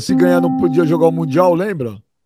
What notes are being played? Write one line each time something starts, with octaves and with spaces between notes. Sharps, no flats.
C4